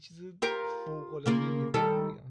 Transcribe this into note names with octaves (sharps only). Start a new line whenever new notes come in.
F4 G4 A#4
C#3 A#3 F4
D#3 G3 A4